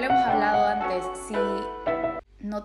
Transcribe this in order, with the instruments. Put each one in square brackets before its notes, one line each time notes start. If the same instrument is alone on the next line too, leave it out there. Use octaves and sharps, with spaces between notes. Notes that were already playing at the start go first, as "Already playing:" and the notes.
Already playing: [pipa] B2 F#3 C#4
[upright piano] F#5
[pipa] D3 G3 D4 [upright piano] G5
[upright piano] F#5
[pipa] F#3 C#4 F#4 A4
A3 E4 B4
[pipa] G3 B3 E4 [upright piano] E5
[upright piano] E5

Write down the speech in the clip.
lo hemos hablado antes, si no